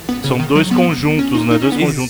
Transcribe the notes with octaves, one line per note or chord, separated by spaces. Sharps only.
B3
C#3
D#3
F#3
B3
C#4
D#4
D#4
C#4
B3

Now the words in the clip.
São dois conjuntos, né? Dois conjuntos.